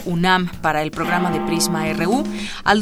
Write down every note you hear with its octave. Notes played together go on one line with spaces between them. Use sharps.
G#3 F4 G5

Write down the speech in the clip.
UNAM para el programa de Prisma RU al